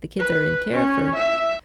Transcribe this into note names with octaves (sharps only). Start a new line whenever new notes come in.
B4
C#4
E5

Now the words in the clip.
the kids are in care for